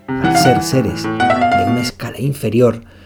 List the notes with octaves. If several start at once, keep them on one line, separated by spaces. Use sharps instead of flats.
C3
E3 F#5
F5
E3 F#5
E3
A2
E3
A2
B2 F#5
E5
B2
F5
B2 F5
B2